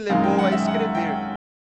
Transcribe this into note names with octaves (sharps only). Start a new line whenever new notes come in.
F#2 D#3 G#3 F5
G5
F#5
E5
F#5
G5